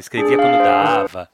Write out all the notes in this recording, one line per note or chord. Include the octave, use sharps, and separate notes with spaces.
D4 G#4
F5
C5
B4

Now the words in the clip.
Escrevia quando dava.